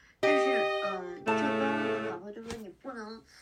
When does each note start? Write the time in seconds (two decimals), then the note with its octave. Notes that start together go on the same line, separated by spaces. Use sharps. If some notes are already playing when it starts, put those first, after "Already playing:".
0.23 G4 D#5
1.28 A2 C#3 A3 A5